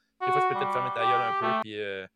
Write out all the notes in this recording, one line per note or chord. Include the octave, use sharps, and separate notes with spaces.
F#4
G3
G4
A3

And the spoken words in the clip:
des fois, tu peux peut-être fermer ta gueule un peu. Puis.